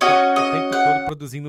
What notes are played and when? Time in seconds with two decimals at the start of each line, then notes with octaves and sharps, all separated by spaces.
0.01 C#4 F#4 D#5
0.36 D#5
0.73 F#5